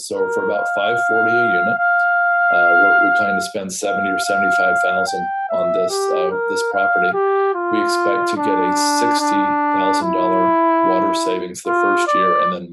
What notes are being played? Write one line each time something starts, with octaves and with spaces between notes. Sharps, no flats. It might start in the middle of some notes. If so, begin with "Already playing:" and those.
A#4
F5
F5
F5
F5
G5
E5
G4
A#4
F5
G4
F4
D4
D4
E4
F4
D5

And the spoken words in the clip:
So for about five forty a unit, uh, we plan to spend seventy or seventy five thousand on this uh, this property. We expect to get a sixty thousand dollar water savings the first year, and then